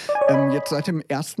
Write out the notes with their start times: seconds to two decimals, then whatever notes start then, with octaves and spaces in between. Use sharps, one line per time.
0.09 D5
0.15 G#5
0.21 C#5
0.28 D#5
0.34 B5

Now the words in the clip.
Ähm, jetzt seit dem 1.